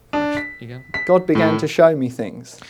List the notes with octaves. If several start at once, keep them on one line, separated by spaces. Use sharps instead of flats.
D4
B6
B6
A2